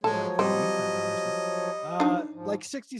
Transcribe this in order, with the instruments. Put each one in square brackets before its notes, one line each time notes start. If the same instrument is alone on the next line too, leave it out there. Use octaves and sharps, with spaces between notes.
[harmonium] F3 F#3 C#5 [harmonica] G#3 [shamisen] A4
[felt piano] G3 [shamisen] C4 [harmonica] D#5
[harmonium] E3 F#3 [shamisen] D4 D#4
[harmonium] G#2 F3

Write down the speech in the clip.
and be like, you owe me five dollars now. Uh like 60